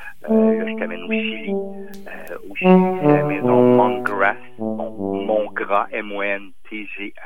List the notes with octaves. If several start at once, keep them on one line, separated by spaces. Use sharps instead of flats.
A3
A3
G3
F#3
D3
B2
A2
G2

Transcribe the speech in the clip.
Euh, là, je t'amène au Chili. Euh, au Chili, c'est la maison Montgrass. Bon, Montgras, M-O-N-T-G-R-A-S,